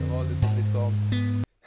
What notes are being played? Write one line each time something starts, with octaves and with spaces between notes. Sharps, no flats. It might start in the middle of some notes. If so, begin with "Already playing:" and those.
Already playing: F2 D3 C4
G#2
B3